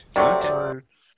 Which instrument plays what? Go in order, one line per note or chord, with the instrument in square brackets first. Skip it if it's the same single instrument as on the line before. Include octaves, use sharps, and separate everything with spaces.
[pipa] C3 F#3 A3 C4 [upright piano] D5
[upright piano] D5